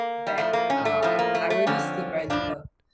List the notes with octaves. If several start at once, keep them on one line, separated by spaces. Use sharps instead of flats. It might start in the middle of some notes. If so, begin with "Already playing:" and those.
Already playing: A#3
G3
A2 F3 A3
A#3
C#4
A3
A2 F3 A3
A#3
A3
A3
F2 D3 F3 C#4
A2 F3 D4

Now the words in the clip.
back, uh, mm. I really sleep very little.